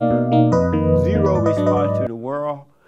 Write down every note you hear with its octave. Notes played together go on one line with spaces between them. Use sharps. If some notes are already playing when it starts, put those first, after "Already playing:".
Already playing: B2 A#3 D#4 D5 F5
B2
A#3 D#4
F2 B4 D#5
D#3 A#3
F2
D#3 A#3
B4
G#2 D5
B4 D#5
F#3 D4 D5
B4 D#5
G#2 D5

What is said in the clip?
Zero response to the world